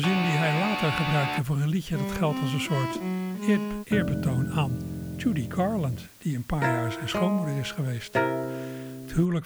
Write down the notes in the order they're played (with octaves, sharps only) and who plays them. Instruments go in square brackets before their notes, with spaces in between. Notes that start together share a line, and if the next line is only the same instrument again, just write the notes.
[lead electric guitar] D4 F#4
[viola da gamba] G3
C4
E4
F#3
G#3
[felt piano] F1 G#2 D#3 D5 F#6
[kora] E4 F4 A#4
G#3
C3 E4 A#4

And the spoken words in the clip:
zin die hij later gebruikte voor een liedje dat geldt als een soort eer, eerbetoon aan Judy Garland, die een paar jaar zijn schoonmoeder is geweest. Het huwelijk